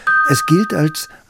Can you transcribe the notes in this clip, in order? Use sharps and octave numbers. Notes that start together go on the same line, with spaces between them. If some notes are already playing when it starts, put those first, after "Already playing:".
D#6 G6